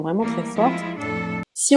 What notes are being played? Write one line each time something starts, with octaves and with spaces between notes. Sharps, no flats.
E3 G3 A3 A#3
F3 G#3 E4 F4
F2 A2 D4 A4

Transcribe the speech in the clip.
vraiment très fortes, si